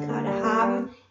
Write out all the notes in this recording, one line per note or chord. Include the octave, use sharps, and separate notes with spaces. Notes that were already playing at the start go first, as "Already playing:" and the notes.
Already playing: D3
A#3
G3
A#3
G3